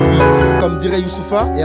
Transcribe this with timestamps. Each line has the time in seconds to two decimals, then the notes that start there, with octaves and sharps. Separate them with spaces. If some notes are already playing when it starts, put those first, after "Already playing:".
Already playing: C#2 C#3 E3 F#4 A4
0.20 G#4 B4